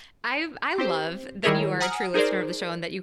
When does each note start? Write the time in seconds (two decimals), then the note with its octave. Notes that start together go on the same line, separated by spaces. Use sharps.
0.78 C4 G4 C5
1.44 D#3 G3 E4 G#4 A#4 C#5
1.80 F#5 G#5 A#5 D#6 F6
2.14 D#4 G#4 A#4 C5 D5